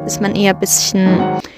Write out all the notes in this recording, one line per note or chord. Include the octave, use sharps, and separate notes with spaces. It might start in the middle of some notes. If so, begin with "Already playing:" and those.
Already playing: D#2 D#3 F#3 C#5 F5
G#2 D#3 F#3
F#5